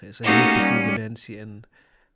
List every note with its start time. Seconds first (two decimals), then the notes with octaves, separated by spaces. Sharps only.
0.23 A3 A#3 C#4 D#4 F#4 G4
0.56 G3 C#4